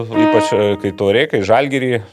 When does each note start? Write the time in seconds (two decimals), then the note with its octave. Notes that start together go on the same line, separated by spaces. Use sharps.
0.15 D#4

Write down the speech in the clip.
ypač e, kai taurė, kai žalgerį,